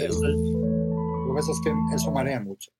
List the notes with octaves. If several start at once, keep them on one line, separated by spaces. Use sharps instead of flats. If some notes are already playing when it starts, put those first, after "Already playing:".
E2 E3 A3 A4
B4
E2 E3 A3 C#5
A5
B5
B5
E2 E3 A3 C#6
B5
C#6
B5
E2 E3 A3 A5
E5
C#5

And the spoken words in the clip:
eso- lo que pasa es que eso marea mucho.